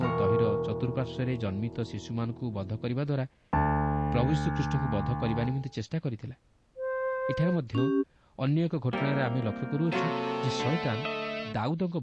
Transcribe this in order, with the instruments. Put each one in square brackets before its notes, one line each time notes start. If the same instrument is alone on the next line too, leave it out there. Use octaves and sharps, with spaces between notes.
[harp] E1 A#3 A#4 C#6
[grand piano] D2 A5
[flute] C5
[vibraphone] C#4 G4
[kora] G3 E4 [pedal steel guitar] A#3 C4 A#4
[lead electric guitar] C3 [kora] F#3 F4 F#4 [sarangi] A4
[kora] D3 [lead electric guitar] A3
[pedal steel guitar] D#5 E5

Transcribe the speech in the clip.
ଓ ତହିର ଚତୁଃପାର୍ଶ୍ୱରେ ଜନ୍ମିତ ଶିଶୁମାନଙ୍କୁ ବଦ୍ଧ କରିବା ଦ୍ୱାରା ପ୍ରଭୁ ଯୀଶୁଖ୍ରୀଷ୍ଟଙ୍କୁ ବଦ୍ଧ କରିବା ନିମନ୍ତେ ଚେଷ୍ଟା କରିଥିଲା। ଏଠାରେ ମଧ୍ୟ ଅନ୍ୟ ଏକ ଘଟଣାରେ ଆମେ ଲକ୍ଷ୍ୟ କରୁଅଛୁ ଯେ ଶୟତାନ ଦାଉଦଙ୍କ